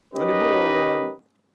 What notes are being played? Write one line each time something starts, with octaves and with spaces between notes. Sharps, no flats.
C#4 D#4 G4 A#4 B4 D#5